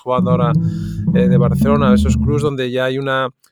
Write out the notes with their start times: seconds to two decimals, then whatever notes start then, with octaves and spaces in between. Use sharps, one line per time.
0.18 A2 F#3
0.30 A1 E3
0.42 D#3
0.49 A1
0.55 E3
0.66 G#2
0.81 G#1
0.98 G#2
1.07 E3
1.14 E1 F#3
1.29 C#3
1.45 E1
1.61 D#2 A3
1.77 E1
1.85 G#3
1.92 D#2
2.08 B2 A3
2.25 B2